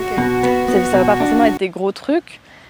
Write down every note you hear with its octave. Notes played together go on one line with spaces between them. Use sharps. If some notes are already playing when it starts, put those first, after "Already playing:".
Already playing: F#4
B2
B3
B3
B2
D4